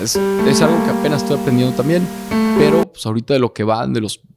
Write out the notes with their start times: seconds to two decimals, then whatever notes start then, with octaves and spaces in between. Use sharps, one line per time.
0.15 G3
0.39 A3
0.62 G3 A#3
2.31 A3
2.56 G3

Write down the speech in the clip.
Es, es algo que apenas estoy aprendiendo también, pero pues ahorita de lo que va, de los